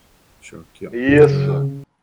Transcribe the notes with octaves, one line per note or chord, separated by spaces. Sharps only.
C#3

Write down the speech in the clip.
Deixa eu aqui, ó. Isso. É,